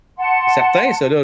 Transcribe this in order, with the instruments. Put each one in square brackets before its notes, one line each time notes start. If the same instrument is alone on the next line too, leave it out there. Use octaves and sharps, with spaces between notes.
[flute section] F#5 A5 C6